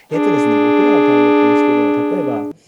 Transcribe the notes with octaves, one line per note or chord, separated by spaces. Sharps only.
D4 G#4